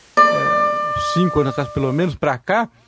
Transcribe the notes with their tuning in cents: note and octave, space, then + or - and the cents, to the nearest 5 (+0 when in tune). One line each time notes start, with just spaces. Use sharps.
D5 +25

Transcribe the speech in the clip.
é, cinco anos atrás pelo menos, para cá,